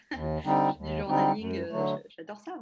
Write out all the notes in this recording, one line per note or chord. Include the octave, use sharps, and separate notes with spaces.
D#2
D3 G3 C4 D#4
D#2
D3 G3 C4 D#4
F#2
D3 F#3 A3